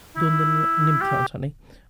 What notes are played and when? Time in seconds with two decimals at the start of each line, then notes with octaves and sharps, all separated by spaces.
0.17 E4
1.01 G4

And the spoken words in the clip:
द्वन्द्व निम्त्याउँछ नै।